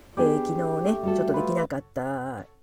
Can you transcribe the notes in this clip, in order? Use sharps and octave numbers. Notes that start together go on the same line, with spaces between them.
B3 D4 G4 G#4
A3
G3 F#4 A4
E4 F4 B4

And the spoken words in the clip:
え昨日ねちょっとできなかった